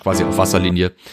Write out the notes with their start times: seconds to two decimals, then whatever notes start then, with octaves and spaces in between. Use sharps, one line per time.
0.12 G2 E3 A3 C4 E4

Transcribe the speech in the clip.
quasi auf Wasserlinie